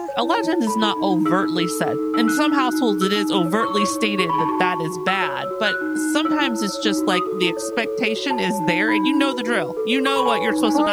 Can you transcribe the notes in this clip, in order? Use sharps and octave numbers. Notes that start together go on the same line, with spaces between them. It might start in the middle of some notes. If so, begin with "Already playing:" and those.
Already playing: G#5
C#5
E4
E4
E4
A4 B5
E4
D#4
D#4
G#4 E6
D#4
A4
D#4
A4
D#4
D#4 E6
D#4 F#6
D#4
F#4
D#4
G#4
G#4 E6
D#4
E4
C#5
E4 C#6
C#5
D#4
G#4
G#4 C#6
B5
D#4
A5
F#4 C#6
F#4
F#4
F#4
F#4 E6
C#5
C#5
F#4
F#4 F#6
D#4
D#4
D#4
C#5 E6
E4
E4
C#5
D#4
F#4
F#4 D#6
A4
E4
C#5
A4
A4
C#5
F#4
F#4 A5
C#5
D#4
D#4
D#4 B5
D#4
F#4
B4
F#4
B4
A4
C#5
A4 C#6
B5
C#5 G#5
B4
D#4
D#4 G#5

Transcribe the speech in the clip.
a lot of times it's not overtly said. In some households, it is overtly stated that that is bad, but sometimes it's just like the expectation is there and you know the drill. You know what you're supposed Or to